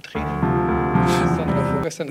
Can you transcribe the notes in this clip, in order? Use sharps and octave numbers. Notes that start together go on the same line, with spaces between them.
D2
C3 F3
D2
C3 F3
E2
C3 G3